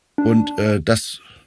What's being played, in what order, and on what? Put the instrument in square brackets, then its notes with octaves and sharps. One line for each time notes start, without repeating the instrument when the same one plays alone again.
[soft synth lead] D4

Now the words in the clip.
und äh, das